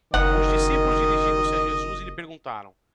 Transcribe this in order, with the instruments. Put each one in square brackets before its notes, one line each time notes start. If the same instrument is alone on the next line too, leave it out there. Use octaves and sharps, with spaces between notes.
[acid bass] F#1 [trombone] D#3 [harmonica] D#5 [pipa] F#5